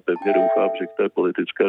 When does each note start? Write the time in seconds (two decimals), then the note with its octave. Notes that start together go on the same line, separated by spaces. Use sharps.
0.16 A5
0.22 G5
0.28 E5
0.35 A4